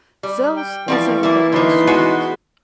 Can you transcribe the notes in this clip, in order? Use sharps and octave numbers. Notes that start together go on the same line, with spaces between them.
G3
G5
E3 F3 G3 C4 C#6
A#3 E4 D5 E5
D3 A#3 D#4 B4 C6
G#3 B3 F#4